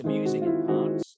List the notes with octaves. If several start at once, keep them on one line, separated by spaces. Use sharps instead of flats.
D#3 G#3 C4
F#4
F4
E4
D#3 G#3 C4 F#4